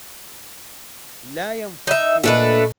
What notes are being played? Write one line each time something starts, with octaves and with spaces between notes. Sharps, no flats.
D#4 E5
A#2 A3 D4 B4 D#5